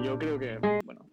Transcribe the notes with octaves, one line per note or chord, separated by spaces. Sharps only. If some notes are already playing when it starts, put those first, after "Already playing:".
Already playing: A#2 G3 D4 G4
G#3 G#4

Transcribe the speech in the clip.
yo creo que, bueno,